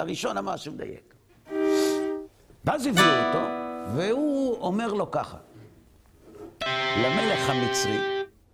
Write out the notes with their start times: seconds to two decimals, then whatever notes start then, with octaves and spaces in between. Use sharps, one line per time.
1.49 D#4 G4
2.97 B3 E4 D5 F#5
6.62 G4 E5